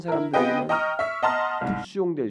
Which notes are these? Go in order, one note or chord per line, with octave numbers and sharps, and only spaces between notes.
E4 A#4
B3 F4 G#4 B4 D#5 G5
D#5 G5 A#5 C#6 D#6 F6
E5 C#6 B6
D#5 F#5 A5 A#5 C6 F6
C2 G#2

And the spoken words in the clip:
사람들에게만 수용될